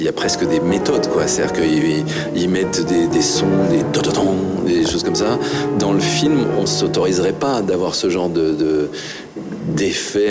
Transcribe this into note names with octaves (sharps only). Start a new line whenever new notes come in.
F1 F5
F3 B4
F#3 F#4
G#4
F1 D#5
B4
B1 F#4
F#3 A#4
D#3
D#3
D2 D5
D2
F#1 A#4
F3 F4
D3 F#4
D#2 A#4
D5
D2 B4
D3
A#1 G#4
G#2
F#1
F3
F3 F#4
G#4
F#4
D3
D3 G#4
D#2
D#2 F4
D#2 A#4
G#4
G#1 F#4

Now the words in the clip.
a- il presque des méthodes, quoi. C'est-à-dire qu'ils ils mettent des, des sons, des des choses comme ça. Dans le film, on s'autoriserait pas d'avoir ce genre de, de d'effets